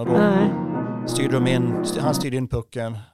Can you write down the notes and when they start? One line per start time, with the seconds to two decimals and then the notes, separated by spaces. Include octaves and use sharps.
0.05 C#2 C#3 F3
0.37 F#2 D#3 A#3
0.71 B2 G#3 B3 D#4
1.03 B1 A#2 G#3 D#4
1.37 G#2 F3 B3 F#4
1.70 A#1 A#2 G#3 D#4
2.03 C#3 F#3 B3 D#4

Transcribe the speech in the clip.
Och då styrde de in, han styrde in pucken.